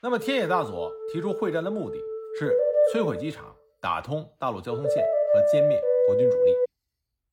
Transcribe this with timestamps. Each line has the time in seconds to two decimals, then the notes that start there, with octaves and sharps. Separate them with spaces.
0.20 A4
2.45 B4
2.59 D5
2.73 D5
2.87 A4
4.70 A4
4.85 D5
4.98 E5
5.13 D5
5.26 D5
5.83 B4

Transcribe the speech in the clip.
那么，天野大佐提出会战的目的是摧毁机场、打通大陆交通线和歼灭国军主力。